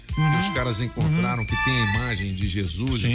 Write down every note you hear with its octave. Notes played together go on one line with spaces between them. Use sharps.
G5 C6
E4
D7
A5 D6
B6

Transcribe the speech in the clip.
Uhum. que os caras encontraram que tem a imagem de Jesus Sim.